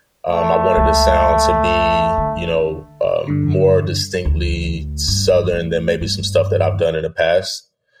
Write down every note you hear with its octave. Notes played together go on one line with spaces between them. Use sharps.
A3
C#2 B3
D3
G2 D3
D2
G2
A3
G2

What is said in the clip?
um, I wanted the sound to be, you know, um, more distinctly Southern than maybe some stuff that I've done in the past.